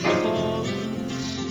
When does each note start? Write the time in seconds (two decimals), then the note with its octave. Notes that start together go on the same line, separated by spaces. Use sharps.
0.04 F3 F#3 D#4 F4 G#4 D5